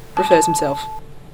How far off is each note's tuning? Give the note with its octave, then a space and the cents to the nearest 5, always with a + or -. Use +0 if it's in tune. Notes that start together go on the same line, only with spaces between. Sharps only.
A5 -20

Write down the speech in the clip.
refers himself.